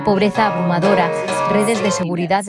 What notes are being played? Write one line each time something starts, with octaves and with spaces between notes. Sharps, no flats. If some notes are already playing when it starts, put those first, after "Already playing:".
Already playing: C#3 F#3
C#3 F#3 A#3 D#4
C#3 F#3 A#3 D#4
C#3 F#3 A#3 D#4
A2 F3 A3
C5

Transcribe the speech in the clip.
pobreza abrumadora, redes de seguridad